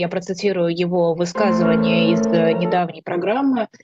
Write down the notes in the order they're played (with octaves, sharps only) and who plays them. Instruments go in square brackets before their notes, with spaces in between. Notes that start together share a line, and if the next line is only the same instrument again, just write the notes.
[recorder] A3 [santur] C5
[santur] C#4 A#4
B5
A#5
A4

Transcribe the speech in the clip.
Я процитирую его высказывание из э, недавней программы.